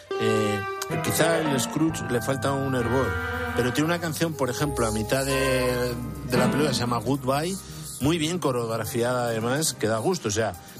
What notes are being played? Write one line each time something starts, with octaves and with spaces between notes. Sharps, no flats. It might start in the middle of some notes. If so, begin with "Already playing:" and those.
G4
D#3 E4 B4 F5 D#6
G2 C#3 G#4 G5 C6 B6
A4 F5 F#5 A5
A#4 C#5 D5 E5
F3 A#3 A5 A#5 E6
G#2 E3 A3 G5 D6
E2 B3 A#4
G#4
B2 C5
C3 D#3 F#3 G3 A3 B3